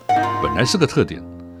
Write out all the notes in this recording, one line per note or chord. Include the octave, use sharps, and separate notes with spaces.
F#5
D#4
F4